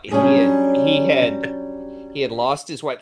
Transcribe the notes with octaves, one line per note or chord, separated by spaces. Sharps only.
F#3 G3 C#4 D4 G#4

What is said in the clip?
He had he had he had lost his wife.